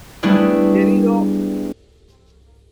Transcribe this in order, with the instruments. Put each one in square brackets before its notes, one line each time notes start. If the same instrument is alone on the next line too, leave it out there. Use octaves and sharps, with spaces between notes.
[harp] G3 A3 B3 D4 E4 G#4